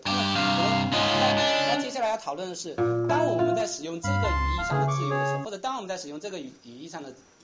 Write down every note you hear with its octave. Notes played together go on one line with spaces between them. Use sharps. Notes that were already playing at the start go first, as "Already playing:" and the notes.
G2 G4
G2 C3 F5
G#2 C#4 F4 D#5
D4
A#2
E4
F4
G2 F5 B5
C#2 A5 C6
D#1 F5
C#3 E3 A3 G#4
C#6 D6
G#4 C#5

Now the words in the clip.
他们可能那那接下来要讨论的是，当我们在使用这个语义上的自由的时候，或者当我们在使用这个语语义上的